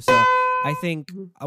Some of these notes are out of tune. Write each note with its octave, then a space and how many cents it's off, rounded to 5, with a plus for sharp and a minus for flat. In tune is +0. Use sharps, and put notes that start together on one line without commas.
B4 +45